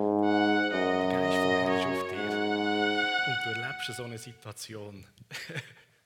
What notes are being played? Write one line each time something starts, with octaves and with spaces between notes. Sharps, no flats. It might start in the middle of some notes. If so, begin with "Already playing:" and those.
Already playing: G#2
F#5
F#2 D#5
D#5
C#5
G#2 F#5